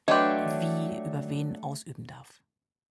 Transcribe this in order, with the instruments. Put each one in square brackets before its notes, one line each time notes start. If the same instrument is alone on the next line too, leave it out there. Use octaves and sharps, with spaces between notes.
[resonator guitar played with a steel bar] F#3 D4 [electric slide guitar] A3 [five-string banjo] G4 B4 C#5 [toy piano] D#5 C6